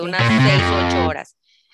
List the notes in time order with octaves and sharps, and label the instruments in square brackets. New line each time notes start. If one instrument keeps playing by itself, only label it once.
[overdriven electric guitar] A#2
A2
C3
C#3
F2